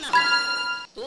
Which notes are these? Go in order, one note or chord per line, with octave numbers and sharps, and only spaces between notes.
B5 F6 G#6 B6